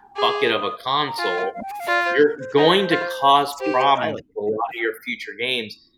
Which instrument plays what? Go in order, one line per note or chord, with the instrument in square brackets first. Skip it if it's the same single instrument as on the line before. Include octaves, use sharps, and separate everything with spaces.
[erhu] G#4 [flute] D6
[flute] D#6
D6
C6
A#5
[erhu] F4 [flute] G#5
[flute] G5
G5
F5
G5
G#5
F5
[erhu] F4 [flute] D5
[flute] C5
A#4
C5
[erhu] D#4 [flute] C5
[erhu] F4
[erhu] G4 [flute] C5
[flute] C5
D#5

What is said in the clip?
bucket of a console, you're going to cause problems highly. with a lot of your future games.